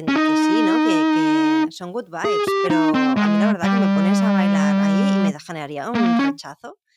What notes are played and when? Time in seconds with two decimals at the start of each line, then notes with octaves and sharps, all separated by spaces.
0.08 C#4
0.16 D#4
2.25 G#4
2.48 G4
2.71 D#4
2.94 C4
3.17 G#3
3.63 G3
5.95 A#3
6.19 C#4